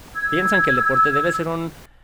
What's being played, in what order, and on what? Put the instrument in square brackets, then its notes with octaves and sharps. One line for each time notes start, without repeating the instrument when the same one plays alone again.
[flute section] E6 G#6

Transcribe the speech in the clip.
piensan que el deporte debe ser un